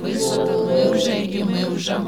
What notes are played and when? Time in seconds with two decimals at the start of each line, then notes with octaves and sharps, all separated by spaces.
0.19 C3 F3 A4
0.66 C3 E3 C5